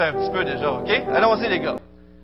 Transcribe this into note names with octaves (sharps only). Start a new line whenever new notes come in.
E2 B2 G3 B3 G4
A4
C2 B2 A3 C4 G4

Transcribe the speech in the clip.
un petit peu déjà, OK? Allons-y, les gars.